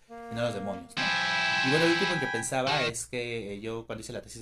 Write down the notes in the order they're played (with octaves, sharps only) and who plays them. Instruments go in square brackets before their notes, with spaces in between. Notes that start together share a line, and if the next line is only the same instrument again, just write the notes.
[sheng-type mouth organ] A#3
[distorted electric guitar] F3 E4 [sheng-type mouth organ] G5 G#5 B5
[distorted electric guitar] D#3 [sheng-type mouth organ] G4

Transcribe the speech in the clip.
y no los demonios, ¿no? Y bueno, el último en que pensaba es que eh, yo cuando hice la tesis